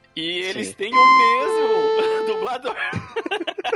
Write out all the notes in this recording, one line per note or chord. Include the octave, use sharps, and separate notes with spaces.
C6
A4